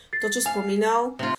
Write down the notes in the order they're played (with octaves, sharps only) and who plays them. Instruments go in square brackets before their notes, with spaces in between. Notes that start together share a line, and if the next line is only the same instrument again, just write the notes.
[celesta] A6 C7
[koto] F5 [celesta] G#5
[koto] C3 F4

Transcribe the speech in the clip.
to, čo spomínal,